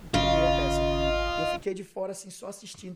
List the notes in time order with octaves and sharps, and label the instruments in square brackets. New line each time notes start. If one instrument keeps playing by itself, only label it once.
[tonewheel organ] G#1 [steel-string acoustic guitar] C#3 [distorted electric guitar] F4 [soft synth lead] D#5